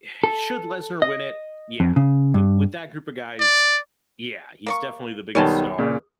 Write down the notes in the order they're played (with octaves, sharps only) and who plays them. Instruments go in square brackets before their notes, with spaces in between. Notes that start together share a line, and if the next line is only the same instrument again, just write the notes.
[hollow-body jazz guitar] A4
D#5
F2
C#3
G2
[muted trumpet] D5
[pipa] A#3 D5 C#6
[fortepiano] B1 D#3 G3 [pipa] C#5 G#5 A5
[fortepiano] A#2 C#3